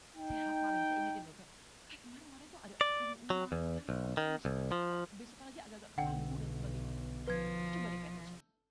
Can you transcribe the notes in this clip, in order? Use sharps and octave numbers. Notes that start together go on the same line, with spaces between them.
D#4 G5
D5
F#3
E2
B1
D#3
C2
F3
B1 D3 F#5 G5
F3 B4 G#6